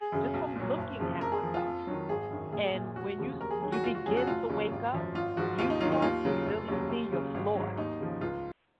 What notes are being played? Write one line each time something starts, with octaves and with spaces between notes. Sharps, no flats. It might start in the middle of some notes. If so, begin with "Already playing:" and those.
Already playing: G#4
F#2 C#3
B1
A#2 F#3
F#1
F2 C#3 F3
F2 A#4
G#4
F3
F4
F2
D#3 F#3
G#1 G#4
F#2 D#3
A#1 G#4
A#2 F#3
F1 F#4
D#2 C#3 F3
D#2 A#4
G#4
D#3 F#3 G#4
F#4
F1 F4
F#4
F2 C#3 F#3 G#4
F#4
F1 F4
D#2 C#3 F#3
G#1
F#2 F3
G#1 F4
G#2 F3 F#4
D#2 F4
D#4
D#3 F#3 F4
D#4
D#2 F4
C#3 F#3
F1
D#2 C#3 F#3
D#2
C#3 F#3
G#1
G#2 F#3
D#2 D#4
C#3 F3
C#2 F4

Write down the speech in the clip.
just from looking at myself. And when you you begin to wake up, you start to really see your flaws.